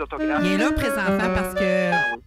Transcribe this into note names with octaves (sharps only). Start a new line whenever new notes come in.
D#4
D4
D#4
C#4
G3
F#3
D5
G#5